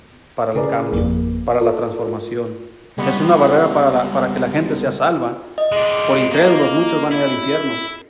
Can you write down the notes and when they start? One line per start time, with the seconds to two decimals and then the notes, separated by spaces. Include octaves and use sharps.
0.55 C#3 G#4 A#4 B4 D5
0.92 G#1 F2 A#3
1.61 F4 A4 A#4 D5
2.98 C#2 G3 B3
5.58 D#5
5.72 G#3 D5
6.31 A#3
7.12 E4